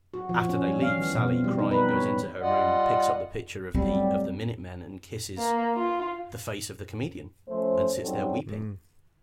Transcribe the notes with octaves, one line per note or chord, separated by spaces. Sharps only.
F#4
F3
C#4
G3
F5
E3
B2
C4
G3
D#4
B4
C#5
G3 F4 D5 D#5 F#5
A2 F#3 G3 C4
A#3
F4
F3 A3 C#4 C5
G#2 F#3 G3 C4 C#4 A4